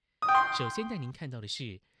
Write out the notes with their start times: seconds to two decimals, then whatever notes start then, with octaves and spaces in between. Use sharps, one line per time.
0.22 D#6
0.28 G5
0.35 C6